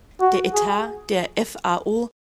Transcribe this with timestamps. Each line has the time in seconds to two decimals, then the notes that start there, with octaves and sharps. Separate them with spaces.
0.21 F#4
0.54 G#4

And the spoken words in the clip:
Der Etat der FAO